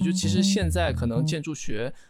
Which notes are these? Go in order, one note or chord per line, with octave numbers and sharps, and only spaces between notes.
F#3
G2
G3
E2
E1
D#3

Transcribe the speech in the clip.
就其实现在可能建筑学。